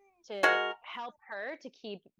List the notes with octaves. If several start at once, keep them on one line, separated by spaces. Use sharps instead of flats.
G#3 F#4 A#4